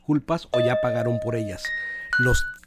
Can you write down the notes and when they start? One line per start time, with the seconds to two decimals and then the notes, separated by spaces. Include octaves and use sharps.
0.54 D#5
1.65 A#6
2.13 F#6